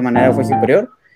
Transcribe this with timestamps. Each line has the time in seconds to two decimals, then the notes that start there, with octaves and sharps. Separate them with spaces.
0.15 A2 F3 C#4 F5 A5
0.52 G5